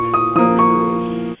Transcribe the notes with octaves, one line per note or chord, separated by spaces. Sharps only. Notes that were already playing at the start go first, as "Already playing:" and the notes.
Already playing: A#2 C#6
D#6
F3 A#3 D#6
C#6